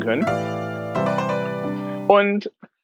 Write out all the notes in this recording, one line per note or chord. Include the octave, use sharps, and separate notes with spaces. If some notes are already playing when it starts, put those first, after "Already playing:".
Already playing: A2 F3 B3 E4
E5
A2 E3 A3 E4 G4 D5 F5
C3 E3 G3 C5 E5
B4 D5
C5
B4 D5
C3 G3 D4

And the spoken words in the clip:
können. Und